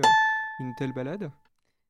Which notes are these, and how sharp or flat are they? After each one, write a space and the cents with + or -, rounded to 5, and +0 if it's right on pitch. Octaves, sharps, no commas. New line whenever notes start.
A5 -10